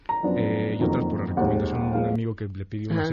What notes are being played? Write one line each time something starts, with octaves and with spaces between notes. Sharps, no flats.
A#5
F#2 F3 B3 D4
F#1 F2 D#3 F#3 A#3
F1 D#2 D#3 G#3 F#5
F3 G#3 B3 F5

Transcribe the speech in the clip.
eh, y otras por la recomendación de un amigo que le pidió una Ajá.